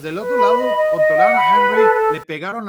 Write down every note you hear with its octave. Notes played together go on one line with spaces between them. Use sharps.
B4
B5
D#5
D#5
D#5
F#5
B5
B4
A4
A4